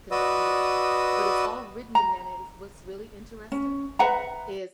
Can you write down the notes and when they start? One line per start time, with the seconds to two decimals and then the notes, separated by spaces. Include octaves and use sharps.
0.11 F#4 B4 D5 D#5 D#6 E6
1.95 A#5
3.52 C#4
3.99 B4 E5 F#5 A#5